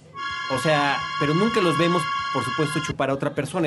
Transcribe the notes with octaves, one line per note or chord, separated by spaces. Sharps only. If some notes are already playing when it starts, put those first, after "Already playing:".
C6 C#6 F6 G#6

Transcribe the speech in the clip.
O sea, pero nunca los vemos, por supuesto, chupar a otra persona.